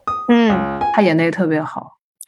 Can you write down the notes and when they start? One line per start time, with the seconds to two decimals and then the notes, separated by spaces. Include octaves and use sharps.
0.07 D#6
0.49 C#2
0.81 G#5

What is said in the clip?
嗯。她演的也特别好。